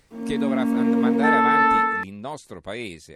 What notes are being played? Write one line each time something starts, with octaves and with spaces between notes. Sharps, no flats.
A#3 C#4
A4